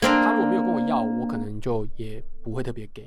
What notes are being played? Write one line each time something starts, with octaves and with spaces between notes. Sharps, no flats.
A#3 C4 D4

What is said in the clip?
他如果没有跟我要，我可能就也不会特别给。